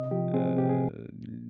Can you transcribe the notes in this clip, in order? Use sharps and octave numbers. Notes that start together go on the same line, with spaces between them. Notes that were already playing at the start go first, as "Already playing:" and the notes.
Already playing: C3 D#5
F3 G4
C4 G#4
C3 G4
G#4